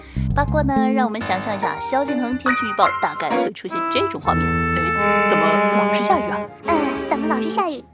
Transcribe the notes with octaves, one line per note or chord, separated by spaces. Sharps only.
C2
G1
C#2
A3
G#1
A#4
D4
D#6 F#6 A#6 D7
C6 E6 F6 C7
A#3 B3 C#4 F4
E4
E2 A4
G3 G#3
G#3 C#4 E4 G4
A3 G4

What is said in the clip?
不过呢，让我们想象一下，萧敬腾天气预报大概会出现这种画面。哎。怎么老是下雨啊？呃，怎么老是下雨？